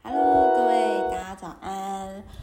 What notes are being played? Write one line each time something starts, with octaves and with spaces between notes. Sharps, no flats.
E4 F#4 A#4 B4 E5 F#5